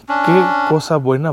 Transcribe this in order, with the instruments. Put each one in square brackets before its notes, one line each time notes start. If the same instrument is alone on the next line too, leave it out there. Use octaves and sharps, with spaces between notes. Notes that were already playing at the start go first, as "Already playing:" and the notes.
[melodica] C#4 D4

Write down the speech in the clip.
¿Qué cosa buena